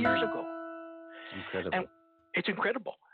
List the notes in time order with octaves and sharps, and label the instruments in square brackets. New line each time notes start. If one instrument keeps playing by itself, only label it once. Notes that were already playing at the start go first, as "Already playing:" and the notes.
[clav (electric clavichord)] E4 F5 [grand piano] E6 F#6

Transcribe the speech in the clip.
years ago. Incredible. And it's incredible.